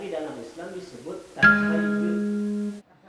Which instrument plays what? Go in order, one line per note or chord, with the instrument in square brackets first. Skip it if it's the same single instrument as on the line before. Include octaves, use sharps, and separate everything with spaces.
[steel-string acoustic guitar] G#3 [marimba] F6 G#6